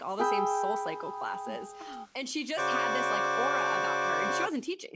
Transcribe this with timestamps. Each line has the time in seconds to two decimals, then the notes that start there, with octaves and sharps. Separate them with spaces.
0.19 G#4 G5 B5 E6
2.58 C#3 F#4 C5 D5 C#6 D6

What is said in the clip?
all the same SoulCycle classes. And she just had this like aura about her. And she wasn't teaching,